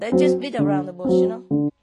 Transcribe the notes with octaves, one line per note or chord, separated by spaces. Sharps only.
F#3 C4
D3
F#3 C4
D3